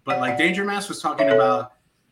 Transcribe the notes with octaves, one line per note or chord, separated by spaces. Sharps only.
D5 F#5
D5 F#5
C#5 E5
A4 C#5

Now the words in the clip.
But like Danger Master was talking about